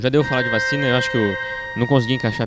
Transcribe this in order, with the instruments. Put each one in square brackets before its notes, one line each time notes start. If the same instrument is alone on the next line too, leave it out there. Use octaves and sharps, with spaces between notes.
[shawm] C5 [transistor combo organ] A#5